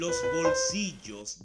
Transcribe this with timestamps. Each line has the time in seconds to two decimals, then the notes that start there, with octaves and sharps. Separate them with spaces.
0.08 B4
0.23 B4
0.45 C5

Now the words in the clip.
los bolsillos